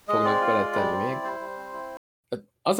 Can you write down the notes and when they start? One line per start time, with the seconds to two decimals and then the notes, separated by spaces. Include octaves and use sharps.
0.08 G#3 D#5
0.25 C4 D5
0.41 F4
0.58 G#3
0.74 G3
0.91 C4
1.07 E4
1.23 G3 C5
1.40 G3
1.57 C4
1.73 E4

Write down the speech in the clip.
fognak beletenni még. Az